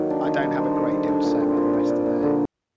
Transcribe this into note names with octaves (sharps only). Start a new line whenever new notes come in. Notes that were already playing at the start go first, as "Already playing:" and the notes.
Already playing: D#3 F#3 A#3
D4
D#3
G3
C5
A4
G3
D4
A#2
C4
A#2
G3
D4
A#3
D3